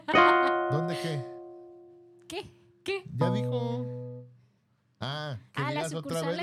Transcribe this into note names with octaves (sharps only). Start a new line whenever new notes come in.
F4 C#5 D#5 F#5
B2